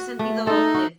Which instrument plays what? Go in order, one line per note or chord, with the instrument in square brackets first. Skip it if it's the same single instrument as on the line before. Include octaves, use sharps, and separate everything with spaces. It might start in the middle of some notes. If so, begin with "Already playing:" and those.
Already playing: [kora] F#4
A3
[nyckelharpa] D#4 [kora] A4
[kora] F#4